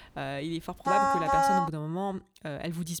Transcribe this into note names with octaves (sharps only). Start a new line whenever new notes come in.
C#4
C#4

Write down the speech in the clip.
euh, il est fort probable que la personne au bout d'un moment, elle vous dise